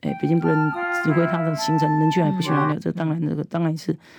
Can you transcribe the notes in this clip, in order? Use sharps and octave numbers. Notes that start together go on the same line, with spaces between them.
G5
A5 F6
F4 G5 D#6
E4
A5
C#4 F#4 G4 C6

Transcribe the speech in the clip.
哎，北京不能指挥他的行程能去哪里不去哪里，这当然这个当然是